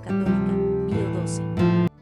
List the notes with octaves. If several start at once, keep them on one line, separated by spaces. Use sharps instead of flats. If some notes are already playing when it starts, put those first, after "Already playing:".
Already playing: A2
G3 G4
C3 F3 G3 G4
A2 E3
A2 F3